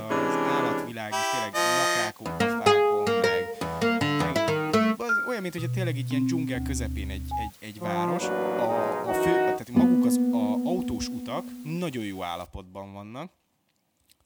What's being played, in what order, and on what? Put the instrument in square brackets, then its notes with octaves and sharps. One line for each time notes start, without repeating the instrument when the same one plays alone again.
[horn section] C3 E3 G#3 C#4 D4
[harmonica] E4 G4
F3 D#5
[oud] E2
A#3
G#4
A#3
A#4
E2
A#3
D3
E2
E4
D#3
A3
[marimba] F6
B2
C4
D2
G#5
[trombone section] F3
A1 F#3 A#3 D4 F#4 B4
B1 G#2 F3 G#3 D#4
F#2 E3 D#4 F#4
[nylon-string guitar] A#3 B3